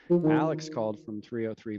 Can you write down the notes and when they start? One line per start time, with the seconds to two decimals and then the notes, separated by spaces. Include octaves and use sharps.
0.10 F3
0.24 D#3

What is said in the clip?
Alex called from 303